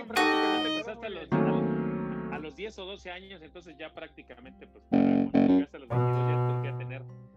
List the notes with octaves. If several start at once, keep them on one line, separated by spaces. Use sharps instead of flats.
D#4 F#4 G4 A4 D#5
D#3 F#3 A3 A#3 C4 C#4
F#1
F#1
F#2
B2